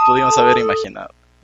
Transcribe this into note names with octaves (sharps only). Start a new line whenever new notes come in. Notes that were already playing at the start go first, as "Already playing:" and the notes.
Already playing: A5 D#6
A4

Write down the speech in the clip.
pudimos haber imaginado.